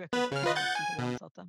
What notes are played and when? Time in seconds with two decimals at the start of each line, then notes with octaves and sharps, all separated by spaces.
0.13 B3 B4
0.32 C#3 F6
0.43 F4 B4 D#5
0.56 F#5 G6 A6
0.75 G#5
0.99 B2